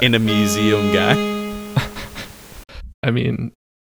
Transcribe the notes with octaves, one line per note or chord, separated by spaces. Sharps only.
G#3 G#4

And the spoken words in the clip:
in a museum guy. I mean,